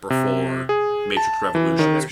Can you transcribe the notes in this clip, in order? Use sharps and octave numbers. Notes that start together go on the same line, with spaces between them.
C3
G#4
A5
E3
D#3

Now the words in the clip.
before Matrix Even though Revolutions they were was